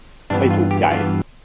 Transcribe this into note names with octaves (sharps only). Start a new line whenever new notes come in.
G2 E3 B3 D4
F4
G4
G2 E3 B3 F4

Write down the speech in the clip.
ไม่ถูกใจ